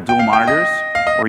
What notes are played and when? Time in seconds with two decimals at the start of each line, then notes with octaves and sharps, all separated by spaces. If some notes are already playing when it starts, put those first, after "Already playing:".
0.09 G5
0.19 F5
0.33 G5
0.47 D#5
0.95 F5
1.07 D#5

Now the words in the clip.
dual monitors or